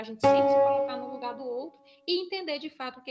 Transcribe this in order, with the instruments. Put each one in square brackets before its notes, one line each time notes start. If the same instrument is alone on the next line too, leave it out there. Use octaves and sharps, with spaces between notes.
[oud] C#4